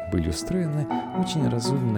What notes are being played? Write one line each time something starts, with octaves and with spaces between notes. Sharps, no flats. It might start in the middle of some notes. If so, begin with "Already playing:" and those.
Already playing: E5
E3
A2
E3
B2 F#5
F#3
B2
F#3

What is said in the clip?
были устроены очень разумно